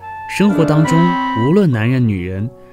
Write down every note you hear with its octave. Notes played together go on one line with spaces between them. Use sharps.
A5
G#3 A3 D4 F5
C4 B5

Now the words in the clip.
生活当中无论男人女人，